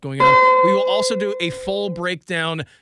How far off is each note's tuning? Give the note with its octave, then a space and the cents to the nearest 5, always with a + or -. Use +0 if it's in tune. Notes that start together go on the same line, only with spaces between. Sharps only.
C5 -35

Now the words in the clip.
going on. We will also do a full breakdown